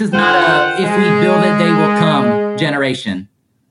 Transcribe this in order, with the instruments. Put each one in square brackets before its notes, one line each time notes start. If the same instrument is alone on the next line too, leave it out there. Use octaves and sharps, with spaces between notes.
[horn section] D3 D#3 F4 C5 F#5 G5
G#3